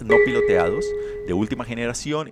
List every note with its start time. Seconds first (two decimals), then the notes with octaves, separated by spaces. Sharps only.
0.10 G#4 B6